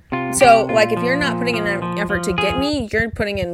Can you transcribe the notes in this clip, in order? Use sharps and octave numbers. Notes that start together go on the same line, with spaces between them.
C3 F4
C3 G4
A#2 F4
F3
A#2
F3
F3
F3
F3 G#4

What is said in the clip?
So, like, if you're not putting in an effort to get me, you're putting in